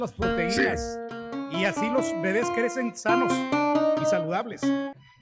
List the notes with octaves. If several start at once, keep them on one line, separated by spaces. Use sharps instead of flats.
A#3
A#3
C#4
E4
D4
E4
F4
F4
C4
D4
D#4
D#4
C#4